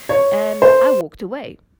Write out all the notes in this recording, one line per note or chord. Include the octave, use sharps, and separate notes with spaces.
C#5
C5